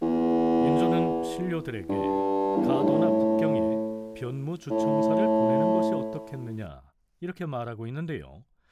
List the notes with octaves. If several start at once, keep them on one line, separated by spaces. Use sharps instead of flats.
E2
G2
E2
G2
A2
A2